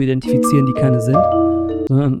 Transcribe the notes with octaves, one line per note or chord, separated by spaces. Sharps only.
A#3 D#4 B4
D6
A#2 A4 D#5
F2 D5 D#5 F5 D6
E4
D#4 A4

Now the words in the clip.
identifizieren, die keine sind, sondern